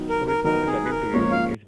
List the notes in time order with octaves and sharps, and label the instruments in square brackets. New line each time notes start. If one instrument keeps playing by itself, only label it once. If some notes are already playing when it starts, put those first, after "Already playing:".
Already playing: [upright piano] D#3 F#3 B3 D#4
[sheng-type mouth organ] A#4
A#4
[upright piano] D#3 F#3 B3 D#4 [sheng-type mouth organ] A#4
[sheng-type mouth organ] G#4
B4
A#4
[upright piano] G#2 F3 A#3 C#4 [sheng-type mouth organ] C#5
[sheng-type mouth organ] F5